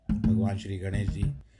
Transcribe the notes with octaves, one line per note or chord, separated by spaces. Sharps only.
G#2
A2
A#2
D#3
D3